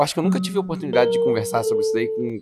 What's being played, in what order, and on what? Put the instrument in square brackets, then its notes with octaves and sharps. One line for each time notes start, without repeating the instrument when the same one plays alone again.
[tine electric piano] F#3
A#4
A4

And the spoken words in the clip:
acho que eu nunca tive a oportunidade de conversar sobre isso daí com,